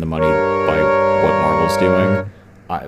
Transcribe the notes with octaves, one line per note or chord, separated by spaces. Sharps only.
G2 A#4 C#5